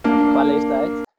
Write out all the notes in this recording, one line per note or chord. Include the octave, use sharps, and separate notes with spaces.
A#3 D4